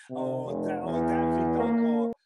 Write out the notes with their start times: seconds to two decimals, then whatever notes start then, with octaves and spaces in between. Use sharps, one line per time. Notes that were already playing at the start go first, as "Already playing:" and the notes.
0.10 C3
0.44 F1
0.83 E2
1.59 A#3